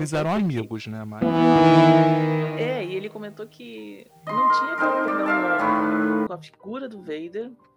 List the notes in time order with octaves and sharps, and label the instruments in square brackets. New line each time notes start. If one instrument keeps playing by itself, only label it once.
[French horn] E3 [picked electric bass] B3
[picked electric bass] D#3
[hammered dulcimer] D#5 C6
A#4
C4 D#4 A4 A#4
D5
E5 F5 A5
A2 D#3 A3 B4